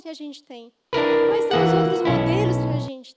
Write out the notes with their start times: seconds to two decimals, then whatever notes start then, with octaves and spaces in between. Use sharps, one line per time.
0.93 D4 E4 A#4 B4
1.51 E3 A#3 F#5
2.05 B1 C#4 E4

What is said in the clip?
que a gente tem. Quais são os outros modelos que a gente